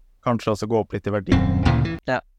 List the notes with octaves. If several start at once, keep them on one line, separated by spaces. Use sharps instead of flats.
D#1 F#2 C4
D2 A#2 C#3 E3
E3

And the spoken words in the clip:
kanskje også gå opp litt i verdi. Ja,